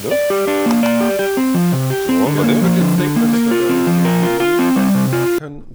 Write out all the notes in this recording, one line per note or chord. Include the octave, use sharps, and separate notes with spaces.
D5
G4
D4
A#3
D5
G4
G4
C4
F3
C3
G4
C4
D3
A#3
F3
D3
D3
A#3
A#4
F4
C4
F3
A#4
F4
F4
C4
G3
C3
F4